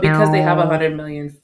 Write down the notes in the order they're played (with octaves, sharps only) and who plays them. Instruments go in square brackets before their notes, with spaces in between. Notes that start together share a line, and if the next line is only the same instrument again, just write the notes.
[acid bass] D#3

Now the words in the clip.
because they have 100 million